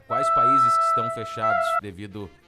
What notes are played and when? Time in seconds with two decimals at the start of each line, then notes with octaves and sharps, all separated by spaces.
0.11 E5
1.42 E5
1.50 F5
1.57 E5